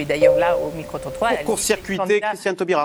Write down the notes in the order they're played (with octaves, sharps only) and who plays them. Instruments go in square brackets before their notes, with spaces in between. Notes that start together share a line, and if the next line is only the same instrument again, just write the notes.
[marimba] C5 D5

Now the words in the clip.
Et d'ailleurs, là, au micro-trottoir... Pour court-circuiter Christiane Taubira.